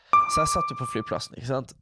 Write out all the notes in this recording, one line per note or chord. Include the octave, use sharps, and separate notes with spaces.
D6